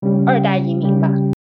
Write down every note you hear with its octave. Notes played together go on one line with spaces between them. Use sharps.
C#3 G3 C#4 G4
C#3 G3 C#4 G4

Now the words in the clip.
二代移民吧。